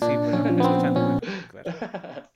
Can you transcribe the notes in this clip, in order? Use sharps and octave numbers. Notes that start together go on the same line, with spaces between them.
A#2 D4
C#4
F3
B3
C4
A#2 C#4